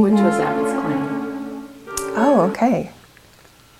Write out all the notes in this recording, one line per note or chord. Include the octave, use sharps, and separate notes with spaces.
D3 A3 C#4 F4 A4
D3 A3 C#4 G4 A#4
A4 C#5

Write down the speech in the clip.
Which was Abbott's Claim. Oh, okay.